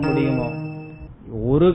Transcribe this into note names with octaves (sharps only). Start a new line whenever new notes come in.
D#3 E7